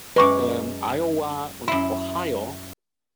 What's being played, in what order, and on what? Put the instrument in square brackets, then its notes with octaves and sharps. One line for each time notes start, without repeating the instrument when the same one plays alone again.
[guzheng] F#2 G#3 [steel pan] B4 C#6 D6
[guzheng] F#2 E4 [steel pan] C6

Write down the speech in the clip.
ähm, Iowa und Ohio,